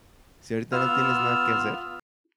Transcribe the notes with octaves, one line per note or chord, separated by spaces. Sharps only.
B3 F4 E6 F6